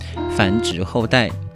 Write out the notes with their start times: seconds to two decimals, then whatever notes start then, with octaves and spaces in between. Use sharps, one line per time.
0.17 D#4 F4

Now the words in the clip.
繁殖后代，